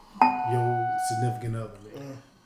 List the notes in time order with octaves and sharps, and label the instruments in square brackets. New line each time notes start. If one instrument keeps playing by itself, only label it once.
[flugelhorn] F#5 [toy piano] A5